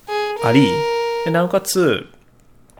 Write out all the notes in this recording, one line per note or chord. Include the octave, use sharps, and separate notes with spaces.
G#4
A#4